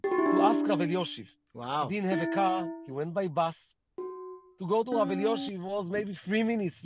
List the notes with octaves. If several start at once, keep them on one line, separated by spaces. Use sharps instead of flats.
G4
F#4
E4
D4
E4
F#4
C#4